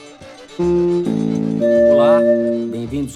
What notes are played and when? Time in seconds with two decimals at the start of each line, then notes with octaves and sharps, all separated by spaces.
0.59 F3
1.05 A1
1.61 A#2 D5